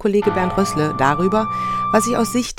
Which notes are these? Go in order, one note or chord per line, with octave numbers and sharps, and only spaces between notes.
B1 G#2 A5 D6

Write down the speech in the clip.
Kollege Bernd Rössle darüber, was sich aus Sicht